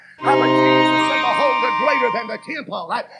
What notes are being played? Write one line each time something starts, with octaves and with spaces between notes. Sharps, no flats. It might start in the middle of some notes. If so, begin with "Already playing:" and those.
C3 D#4 C6
A#5 C6 D6